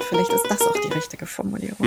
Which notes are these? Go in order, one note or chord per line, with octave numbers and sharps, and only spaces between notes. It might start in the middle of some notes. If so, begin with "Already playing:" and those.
B4
A#4
A#4
B4
A#4
G#4
B4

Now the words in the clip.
Vielleicht ist das auch die richtige Formulierung.